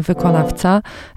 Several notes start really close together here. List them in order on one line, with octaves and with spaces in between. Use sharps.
D3 F3 B3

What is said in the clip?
wykonawca.